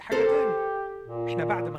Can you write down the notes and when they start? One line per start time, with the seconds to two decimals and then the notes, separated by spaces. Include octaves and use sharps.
0.12 A4 A#4 C5
0.25 G4
1.05 A#2